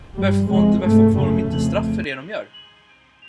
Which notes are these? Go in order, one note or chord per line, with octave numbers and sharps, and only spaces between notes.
G2 G3
F2 C3 G#3
G#2 A3
F#2 C#3 A3
F2 C#3